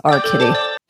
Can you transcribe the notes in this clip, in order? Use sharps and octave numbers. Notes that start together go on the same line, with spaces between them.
D5 G5 D6 G6
A4
C5 A5 D6
D5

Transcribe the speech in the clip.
our kitty.